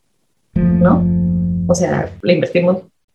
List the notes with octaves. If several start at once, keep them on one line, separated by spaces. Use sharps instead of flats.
F#1 D#2 F3 A3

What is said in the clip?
¿No? O sea, le invertimos.